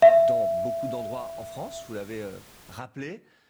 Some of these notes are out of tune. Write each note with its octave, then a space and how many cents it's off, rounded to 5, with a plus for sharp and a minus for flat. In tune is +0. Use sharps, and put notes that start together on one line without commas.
E5 +20